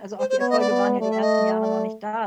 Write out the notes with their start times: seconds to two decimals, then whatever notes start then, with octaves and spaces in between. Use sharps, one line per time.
0.18 C5
0.29 C5
0.39 B3 C#5
0.49 D#5
0.59 D5
0.70 B3
1.00 A3 D5
1.11 E5
1.21 D#5
1.61 D5